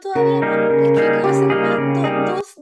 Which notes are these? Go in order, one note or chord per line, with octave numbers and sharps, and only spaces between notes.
C#3 A#4
G3 A#3 D#4 G#4
C#3
G3 A#3 D#4 G#4
C#3 G4
G3 A#3 D#4 G#4
C#3
G3 A#3 D#4 G#4